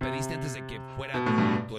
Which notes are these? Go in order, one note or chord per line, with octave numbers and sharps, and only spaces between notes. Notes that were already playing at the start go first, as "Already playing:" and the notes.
C3
B2
A2
G2